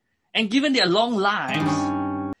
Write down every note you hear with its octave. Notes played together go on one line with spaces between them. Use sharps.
G#3
D#3
G2
C#4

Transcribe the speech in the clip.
And given their long lives,